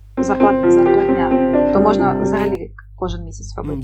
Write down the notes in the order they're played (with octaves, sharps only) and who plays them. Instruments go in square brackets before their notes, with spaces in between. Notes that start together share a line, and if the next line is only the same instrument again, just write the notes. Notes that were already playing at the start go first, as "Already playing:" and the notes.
[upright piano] C4
C4
F3
G4
C4
C4
D4
G3
C3
G3